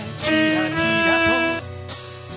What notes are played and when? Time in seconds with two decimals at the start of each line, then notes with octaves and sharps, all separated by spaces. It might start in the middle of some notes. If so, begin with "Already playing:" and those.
0.22 D#4
0.74 E4